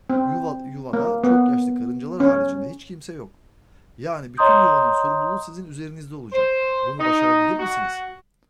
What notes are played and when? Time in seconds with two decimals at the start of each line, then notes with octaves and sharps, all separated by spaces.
0.10 C4
0.93 A#3
1.24 B3
2.20 C#4
4.37 C#5 D#5 A#5 C6 D#6 G6
6.32 C5
6.98 D#4
7.59 F#4